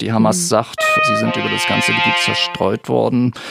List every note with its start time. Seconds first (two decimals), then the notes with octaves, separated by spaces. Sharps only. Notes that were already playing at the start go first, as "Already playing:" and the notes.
0.78 D#5
1.25 F3